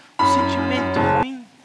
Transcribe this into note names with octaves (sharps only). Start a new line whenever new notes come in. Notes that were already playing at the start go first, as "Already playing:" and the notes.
F#2 B5
F#2
F#2
F#2
F#1 A5